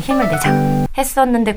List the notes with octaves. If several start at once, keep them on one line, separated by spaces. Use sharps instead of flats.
D5
E5
F#5
D3 G3 B3 G5